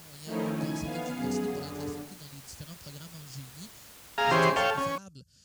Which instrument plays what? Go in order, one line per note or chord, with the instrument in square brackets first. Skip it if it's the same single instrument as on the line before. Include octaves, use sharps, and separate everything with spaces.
[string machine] D#3 F3 A3 C#4 D#4 E4
G#5
B3 F5
F#2 G#4
D3
[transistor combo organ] G#4 F5 A#5
E3 C#4 G4 G#4 C5 C6
A4 C#5 F5 G5
C#4